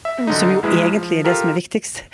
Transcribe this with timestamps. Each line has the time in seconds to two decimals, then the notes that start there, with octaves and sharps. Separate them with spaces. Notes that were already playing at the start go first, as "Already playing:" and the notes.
0.05 E5
0.27 F#2 D3 D#4
0.63 A#1 G#3 E4 G#4 B4
0.95 F3
1.25 F4 G4 A4 A#4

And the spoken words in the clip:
Mm. Som jo egentlig er det som er viktigst.